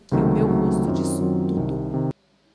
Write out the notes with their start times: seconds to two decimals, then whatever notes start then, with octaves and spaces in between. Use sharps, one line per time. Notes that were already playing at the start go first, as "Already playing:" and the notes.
0.12 C#2 C3 D#3 F#3 A3
0.48 C#2 C3 D#3 F#3 A3
0.84 F#2 D#3 F#3 C4 F4
1.21 F#2 D#3 F#3 C4 F4
1.57 C2 C3 D#3
1.94 C3 D#3